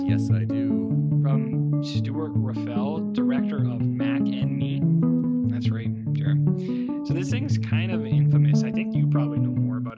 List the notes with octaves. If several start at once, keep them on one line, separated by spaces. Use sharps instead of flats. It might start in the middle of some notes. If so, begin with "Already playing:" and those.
Already playing: C#4
A2
A2
C#4
A3
D3
D3
A3
D3
D4
A2
D4
A2
D4
G#3
G#3
B3
G#3
B2
B2
C#4
G#3
C#3
C#3
E3
B3
B3
A2
A2
A2
D3
D3
F#3
B3
D4
C#3
A2
A2
A2
A3
D3
D3
A3
A3
D3
D4
B2
B2